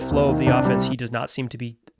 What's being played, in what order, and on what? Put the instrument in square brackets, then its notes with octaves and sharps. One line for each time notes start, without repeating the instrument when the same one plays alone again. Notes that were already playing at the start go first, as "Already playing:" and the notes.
Already playing: [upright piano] C2 C3
[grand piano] D#2
D#3
[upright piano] C2 C3 [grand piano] D4
[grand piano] G3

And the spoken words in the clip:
flow of the offense, he does not seem to be